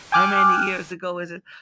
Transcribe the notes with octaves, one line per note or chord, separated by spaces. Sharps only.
G5 G#5 D6 F6 F#6